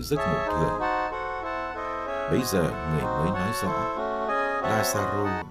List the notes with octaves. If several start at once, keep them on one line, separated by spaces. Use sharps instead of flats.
G#4 C#5 E5 A5
D#4 G#4 C5
D#4 F#4 C5 F#5 A5
F#4 A4 C5 F#5
E4 C5 F#5 A5
E4 A4 C5 D#5
C#4 G#4 C#5 E5 G#5
F#4 C5 D#5 G#5
E4 A4 C5 F#5 A5
C4 D#4 F#4 C5
F#4 C#5 F#5 A5
E4 A4 C5
A3 C#4 F#4
C#4 G#4 D#5 G#5
C4 F#4 C#5 E5 A5
C#4 F#4 C5 D#5
D#4 G#4 D#5 F#5 A5